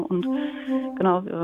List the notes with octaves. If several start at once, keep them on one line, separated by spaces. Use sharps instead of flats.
C4
D4
C4
C4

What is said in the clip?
Und genau,